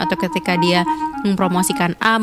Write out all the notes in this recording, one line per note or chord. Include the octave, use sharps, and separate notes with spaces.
D#4
E4
D#4
C#4
D#4
E4
E4
D#4
D#4
C#4
C#4
D#4
C#4